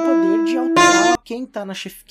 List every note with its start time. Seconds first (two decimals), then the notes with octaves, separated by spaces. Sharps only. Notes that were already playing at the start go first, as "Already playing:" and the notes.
Already playing: E4
0.76 F4